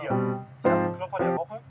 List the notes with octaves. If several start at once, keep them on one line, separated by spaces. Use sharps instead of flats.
B2 G3 C4
G#2 F3 C4 F4 C5
F3 C4 G4